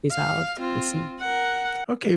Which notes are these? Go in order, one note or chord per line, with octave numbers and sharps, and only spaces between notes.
F5
C4 F4
A#4 F#5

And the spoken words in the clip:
this out and see? Okay,